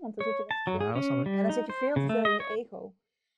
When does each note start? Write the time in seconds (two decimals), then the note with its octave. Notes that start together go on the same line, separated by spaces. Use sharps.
0.20 C#5
0.51 A5
0.67 F#3
0.80 G#4
0.95 C#4
1.26 G3
1.49 D#4
1.70 C5
1.96 C#3
2.09 A3
2.25 D#5
2.40 C#5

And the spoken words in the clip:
Want dan zit je wat. Ja, dat snap ik. Ja, dan zit je veel te veel in je ego.